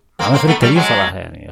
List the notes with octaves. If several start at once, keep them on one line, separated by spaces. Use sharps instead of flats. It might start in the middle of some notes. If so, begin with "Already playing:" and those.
A#3 C4
A#3 C4
A3 B3
G3 A3
F#3 G#3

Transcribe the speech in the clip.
عمل فرق كبير صراحة يعني.